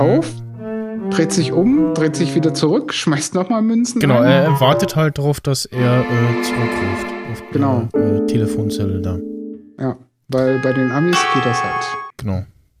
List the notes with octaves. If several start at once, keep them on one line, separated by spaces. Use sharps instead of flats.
A#2
A3
G3
C3
E3
C#3
F3
C#3
C#3
A#2
G#3 B3 F4 A4 D5
A3 B3 D4 G#4 A4
G#4
F#4 G4 A4 C#6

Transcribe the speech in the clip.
auf, dreht sich um, dreht sich wieder zurück, schmeißt nochmal Münzen Genau, ein. er wartet halt darauf, dass er äh, zurückruft auf die Genau. äh, Telefonzelle da. Ja, weil bei den Amis geht das halt. Genau.